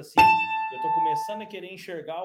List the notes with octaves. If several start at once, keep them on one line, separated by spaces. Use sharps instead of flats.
A5 E7